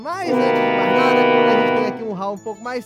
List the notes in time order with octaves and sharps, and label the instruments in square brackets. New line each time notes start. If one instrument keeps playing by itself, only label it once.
[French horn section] C3 D#3 A#3 B3 F#4